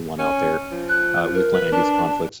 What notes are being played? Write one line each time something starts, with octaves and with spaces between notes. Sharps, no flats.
C#4
F3
F#6
A#4
B4
D4 A5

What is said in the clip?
one out there uh, with land use conflicts